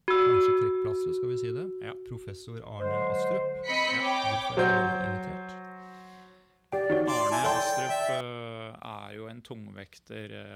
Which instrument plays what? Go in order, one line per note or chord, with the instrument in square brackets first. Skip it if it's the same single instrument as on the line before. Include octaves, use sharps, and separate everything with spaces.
[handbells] F#4 E6
[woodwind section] D3 F#3 G#3 C5
[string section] C4 D#5 B5 B6 C#7
C#5 G5 D6
[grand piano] F#3 C5 G6
[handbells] G4 G5 [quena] D5
[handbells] D#4 F#4 C#5
[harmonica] D5 [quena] C6
[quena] E4 [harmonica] G#5 A5
[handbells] A4 C#5 C6 [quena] D5 [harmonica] G5
[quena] D5 [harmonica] E5 [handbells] G5